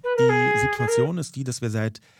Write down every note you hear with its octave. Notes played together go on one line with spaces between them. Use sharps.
B4
A#4
G#4
G#4
A#4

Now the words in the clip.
Die Situation ist die, dass wir seit